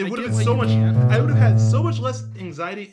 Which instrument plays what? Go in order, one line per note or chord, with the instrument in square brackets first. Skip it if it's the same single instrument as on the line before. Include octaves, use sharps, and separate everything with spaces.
[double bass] A2
A2
B2
A2